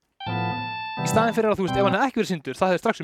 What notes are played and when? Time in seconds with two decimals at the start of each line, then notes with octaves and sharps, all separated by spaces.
0.20 G5
0.26 A2 F3 B3 A5
0.97 C3 E3 G3 B3
1.68 B2 G3 C4 G5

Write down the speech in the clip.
Í staðin fyrir að þú veist ef hann hefði ekki verið sindur það hefði strax